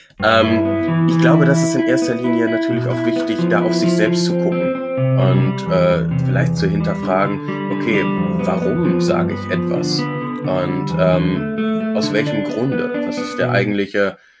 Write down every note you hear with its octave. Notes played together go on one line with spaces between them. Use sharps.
G2
E4
B3
E3
E3
E4
E4
E4
B3
E4
E4
B2
E4
B3
F3
E4
F3
F3
C4
C4
C4
C3
G3
G3
E2
E2
C3
E2
E2
G3
D3
D3
G3
D3
G3
F2
B3
B3
F3
G2
B3
F3
D3
B3
D3
D3
G3
E2
D3
A3
A3
A3
D3
D4
B3
B3
D4
B3
B2